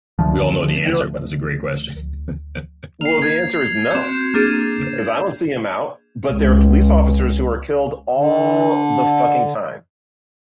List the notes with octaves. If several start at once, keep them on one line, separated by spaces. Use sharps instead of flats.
D2 F3
A#3 C7 F7
G#6
C4 F#4 G6 E7
A#3 D4 G#4
C#2
D3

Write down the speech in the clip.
We all know the answer, know, but it's a great question. well, the answer is no, because right. I don't see him out, but there are police officers who are killed all the fucking time.